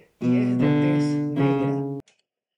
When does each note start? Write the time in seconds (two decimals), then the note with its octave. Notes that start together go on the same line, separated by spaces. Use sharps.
0.21 B2
0.60 D3
1.36 C#3